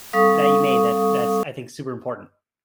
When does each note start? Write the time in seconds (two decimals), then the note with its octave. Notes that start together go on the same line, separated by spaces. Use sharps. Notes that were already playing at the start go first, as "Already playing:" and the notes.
0.13 G3 C4 A4 F5 C#6 D#6